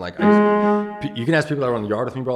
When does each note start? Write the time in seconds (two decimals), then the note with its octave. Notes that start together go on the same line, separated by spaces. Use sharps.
0.20 G#3